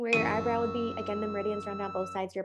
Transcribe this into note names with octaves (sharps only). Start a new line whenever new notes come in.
A1 F#2 C#6 E6 D#7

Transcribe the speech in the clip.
where your eyebrow would be. Again, the meridians run down both sides of your